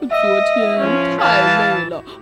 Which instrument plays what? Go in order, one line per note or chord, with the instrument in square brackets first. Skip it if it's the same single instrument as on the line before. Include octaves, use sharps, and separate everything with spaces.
[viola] D#5 [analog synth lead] E5
[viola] F3 C#4
[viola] E3 A5 [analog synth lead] F5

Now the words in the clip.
昨天太累了，